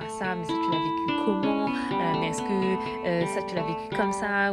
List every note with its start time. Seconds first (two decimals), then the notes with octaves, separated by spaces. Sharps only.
0.01 A3
0.24 A3
0.49 E4
0.72 E4
1.08 D4
1.43 C#4
1.67 B3
1.91 G3
2.14 A3
2.38 B3
2.62 A3
2.86 A3
3.21 G3
3.57 A3
3.92 G3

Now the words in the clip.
à ça? Mais ça, tu l'as vécu comment? Mais est-ce que ça, tu l'as vécu comme ça?